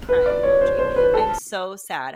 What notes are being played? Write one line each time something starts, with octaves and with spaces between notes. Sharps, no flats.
B4
D5
C#5
C5
C5
B4
A4